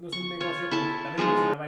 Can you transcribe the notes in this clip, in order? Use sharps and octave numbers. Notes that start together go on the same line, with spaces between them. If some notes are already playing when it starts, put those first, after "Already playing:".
C#6
F4 C#5
E4 A4 A5
F3 G#3 D#4 F4